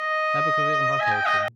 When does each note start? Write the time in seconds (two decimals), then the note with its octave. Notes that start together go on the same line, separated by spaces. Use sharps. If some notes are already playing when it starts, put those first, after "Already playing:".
Already playing: D#5
1.00 G#5
1.11 G5
1.26 D#5